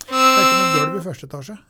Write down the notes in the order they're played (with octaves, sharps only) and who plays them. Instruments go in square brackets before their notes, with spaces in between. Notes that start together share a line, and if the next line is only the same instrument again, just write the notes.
[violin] C4 E6